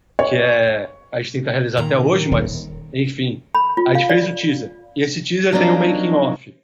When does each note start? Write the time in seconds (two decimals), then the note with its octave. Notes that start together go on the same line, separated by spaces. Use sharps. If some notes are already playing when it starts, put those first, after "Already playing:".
0.19 C#5
1.77 A#2 D#3 A#5
2.31 D#1
3.55 B5
3.77 F4
3.95 F5
4.10 D5
5.52 F3 F#3 A#3 C4 D4 D#4